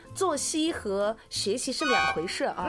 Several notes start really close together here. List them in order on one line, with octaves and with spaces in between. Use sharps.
D#6 F#6 C#6 G5